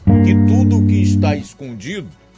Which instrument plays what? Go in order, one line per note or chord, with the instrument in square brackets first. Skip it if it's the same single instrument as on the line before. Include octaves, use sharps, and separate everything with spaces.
[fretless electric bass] G2 A#3